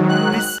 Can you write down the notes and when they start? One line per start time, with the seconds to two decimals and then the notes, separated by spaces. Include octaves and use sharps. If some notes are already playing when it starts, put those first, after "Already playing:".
Already playing: G#2 D#3 F#3
0.09 F#6